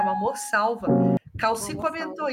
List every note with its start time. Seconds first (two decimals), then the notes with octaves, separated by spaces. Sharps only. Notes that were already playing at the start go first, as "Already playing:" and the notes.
Already playing: G#5
0.87 C3 F#3 A#3 C#4